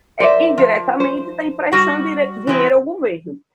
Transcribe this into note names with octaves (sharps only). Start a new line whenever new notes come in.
A#4 C5 D5 E5
F3
C5
G3 F#4 F#5
E3 G#3 C4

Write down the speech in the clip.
é, indiretamente, está emprestando dinheiro ao governo.